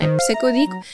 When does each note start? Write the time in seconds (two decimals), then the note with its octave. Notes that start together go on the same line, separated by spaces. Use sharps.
0.02 D#3 C5
0.19 F5
0.34 E5 A#5
0.65 F#3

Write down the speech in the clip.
é? Por isso é que eu digo